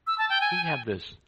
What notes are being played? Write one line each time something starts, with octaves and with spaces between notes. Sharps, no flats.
E6
A5
G5
G#5